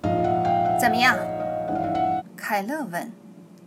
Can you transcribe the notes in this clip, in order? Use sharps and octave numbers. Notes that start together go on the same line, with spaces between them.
A#1 G#2 F3 D#5 F5
E5 F#5
F5 G5
E5 F#5
E5 F#5
C#5 D#5
D#5 F5
G#1 G2 E3 F#5
F5
E5 F#5
E5 F#5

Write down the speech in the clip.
怎么样？凯勒问。